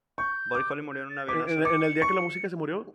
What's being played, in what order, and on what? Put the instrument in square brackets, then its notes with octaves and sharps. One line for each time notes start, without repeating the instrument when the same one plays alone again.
[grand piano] C#6 [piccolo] G6
[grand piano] D6
[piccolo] G6
A6
[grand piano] D6 [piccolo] B6
[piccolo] D7
[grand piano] D6 [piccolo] C#7
[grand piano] C#6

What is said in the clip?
Body Holly murió en un avionazo. en- en el día que la música se murió.